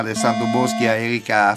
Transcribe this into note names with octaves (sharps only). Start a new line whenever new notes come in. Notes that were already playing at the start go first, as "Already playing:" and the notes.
A3 F5